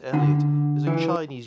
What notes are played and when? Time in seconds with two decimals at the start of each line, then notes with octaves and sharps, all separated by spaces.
0.14 D3
0.87 E3